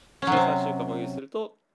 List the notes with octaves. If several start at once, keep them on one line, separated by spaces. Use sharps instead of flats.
C3 F#3 C4 C#4